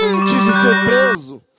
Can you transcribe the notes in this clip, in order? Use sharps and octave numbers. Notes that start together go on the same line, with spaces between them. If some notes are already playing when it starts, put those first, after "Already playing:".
Already playing: G3
C#6
D6
D6
F#6
G6
A#6
G6